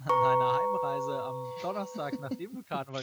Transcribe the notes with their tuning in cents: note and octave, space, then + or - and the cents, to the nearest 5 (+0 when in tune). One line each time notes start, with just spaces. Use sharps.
B4 +30 A#5 +0 C#6 +0